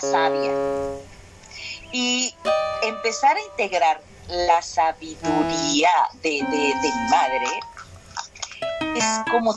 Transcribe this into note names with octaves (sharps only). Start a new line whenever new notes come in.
C#3
D5 D#5 G5
E3
C4 C#4 G5 A#5
E5
D#4
A3
E4